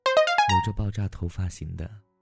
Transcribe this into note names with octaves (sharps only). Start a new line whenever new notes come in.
C5
D#5
F5
G#5
A#5